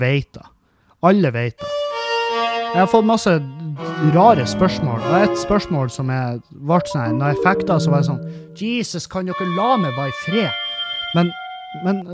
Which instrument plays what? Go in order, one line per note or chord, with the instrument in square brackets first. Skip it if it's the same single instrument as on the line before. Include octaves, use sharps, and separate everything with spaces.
[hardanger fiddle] D5
A#4
A#3
[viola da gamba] E3 F#4
G#2 D4
B2
F4 G#4 C#5
[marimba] D5
B5
D#4
G4
A#4
F#3
E3
E3
[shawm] D5 [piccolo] C#6
[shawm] F5 [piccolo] G7
[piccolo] F#5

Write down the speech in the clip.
vet det. Alle vet det. Jeg har fått masse rare spørsmål, og et spørsmål som jeg ble sånn her, når jeg fikk det, så var jeg sånn Jesus, kan dere la meg være i fred? Men, men